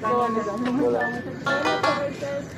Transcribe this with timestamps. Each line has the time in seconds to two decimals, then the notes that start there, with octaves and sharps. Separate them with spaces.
0.05 C#6
1.01 A6
1.46 F#3 A3 C#4 F6 A6
1.65 G4 B4
1.83 G3 C#4 D4